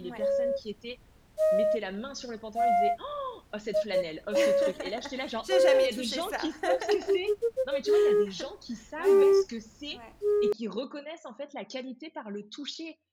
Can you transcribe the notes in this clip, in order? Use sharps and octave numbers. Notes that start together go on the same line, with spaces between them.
C#5
D#5
F5
D#5
C#5
C#5
C5
C5
G#4
G4
G#4
A#4
C5
C#5
G#4
G4
G#4